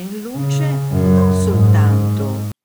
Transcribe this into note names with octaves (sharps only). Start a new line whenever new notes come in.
C#3
F#2
G#2